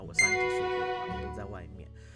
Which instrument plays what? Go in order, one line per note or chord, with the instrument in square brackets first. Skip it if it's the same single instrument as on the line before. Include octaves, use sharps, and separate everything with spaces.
[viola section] F#4 B4 [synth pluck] C7